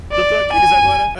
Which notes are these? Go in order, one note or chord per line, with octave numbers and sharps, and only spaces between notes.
D5
G#5